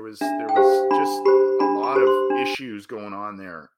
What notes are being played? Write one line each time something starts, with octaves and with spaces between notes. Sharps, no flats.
D4 E5
G5
G4 C5 F5
D4 B5
G4 C5 B5
D4 B5
B5
G4 C5
C6
D4